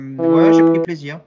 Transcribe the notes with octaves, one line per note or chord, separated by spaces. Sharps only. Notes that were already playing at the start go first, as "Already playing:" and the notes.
E3